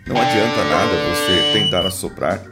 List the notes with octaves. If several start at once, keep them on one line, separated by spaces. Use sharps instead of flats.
D3 G5
B4 C6
F#7